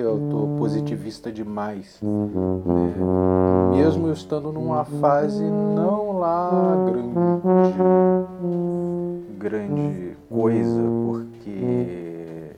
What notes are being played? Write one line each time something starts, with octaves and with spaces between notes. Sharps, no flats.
D3
G#2
F#2
F2
F#2
B2
D3
G#3
F#3
F3
F#3
F#3
F3
D3
A#2
B2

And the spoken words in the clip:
eu estou positivista demais. Né? Mesmo eu estando numa fase não lá grande, grande coisa, porque